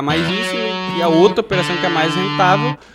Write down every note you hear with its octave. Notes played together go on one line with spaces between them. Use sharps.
E2
F#3
D3